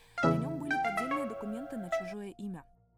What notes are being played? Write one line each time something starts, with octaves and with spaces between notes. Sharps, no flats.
F5
E2 C#3 E3 E5
G5
F5
E5
C#5
E5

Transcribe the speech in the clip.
При нем были поддельные документы на чужое имя.